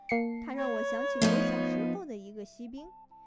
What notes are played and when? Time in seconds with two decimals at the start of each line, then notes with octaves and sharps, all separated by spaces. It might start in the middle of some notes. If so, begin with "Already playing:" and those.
0.09 A#3 C7 C#7
0.56 C#5
1.22 F3 A3 B3 D#4